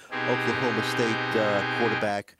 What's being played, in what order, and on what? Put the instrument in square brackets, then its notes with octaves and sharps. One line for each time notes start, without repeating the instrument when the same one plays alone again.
[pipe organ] B2 C4 D#4 G4 G#4